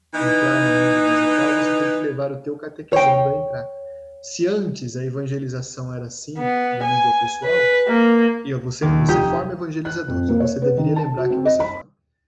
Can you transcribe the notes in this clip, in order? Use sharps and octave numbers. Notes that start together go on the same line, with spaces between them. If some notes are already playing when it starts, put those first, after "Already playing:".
E3 B3 D#4
C#5 G5
B3
G#5
B4
A#3
D#1 D#2
F1 G4 D#6
F#6
F2
A#3
C#5
B3
D#3
A5
F#4
C4
D#5
B5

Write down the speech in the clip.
entrar no mundo digital, você tem que levar o teu catequizando a entrar. Se antes a evangelização era assim, do nível pessoal, e você, você forma evangelizadores, ou você deveria lembrar que você forma.